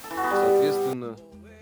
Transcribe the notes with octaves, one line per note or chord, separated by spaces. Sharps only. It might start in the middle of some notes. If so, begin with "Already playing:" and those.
A4
E3
F#4
B3
G3